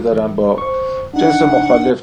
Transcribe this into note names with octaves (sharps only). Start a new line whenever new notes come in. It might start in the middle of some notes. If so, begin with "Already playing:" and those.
E3
C5 C#6
D4 D#4 F#5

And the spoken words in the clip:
دارم با جنس مخالف